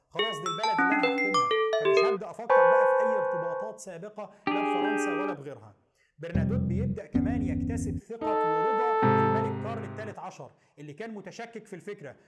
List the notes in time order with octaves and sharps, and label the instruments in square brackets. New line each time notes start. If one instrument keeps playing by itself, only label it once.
[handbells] G#4
E6
A5
C#4
D4
B4
C7
D6
A4
E5
G4
A#4
B4 C5 G#5 A5 B5 C#6
[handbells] D4 [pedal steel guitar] G4 G#4
[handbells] D4 G6
[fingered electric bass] E1 F2 C3 G3
G1 E2 B3 C#4
[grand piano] D#4 [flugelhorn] A4
[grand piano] G#2 C3